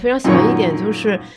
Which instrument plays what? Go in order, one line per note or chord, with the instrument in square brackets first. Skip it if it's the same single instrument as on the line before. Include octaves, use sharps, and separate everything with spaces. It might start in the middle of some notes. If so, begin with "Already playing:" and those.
[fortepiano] F#2 A#2 D#3 F#4 C#5 C#6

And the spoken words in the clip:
非常喜欢一点就是，